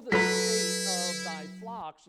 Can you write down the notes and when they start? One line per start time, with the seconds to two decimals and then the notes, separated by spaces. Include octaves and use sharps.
0.12 F#3 E4 A4 B4 A#5 B6